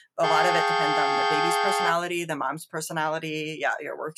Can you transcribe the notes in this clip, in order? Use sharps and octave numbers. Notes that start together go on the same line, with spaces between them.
G#4 F5 G5 A5 C#6 G6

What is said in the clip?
A lot of it depends on the baby's personality the mom's personality yeah your work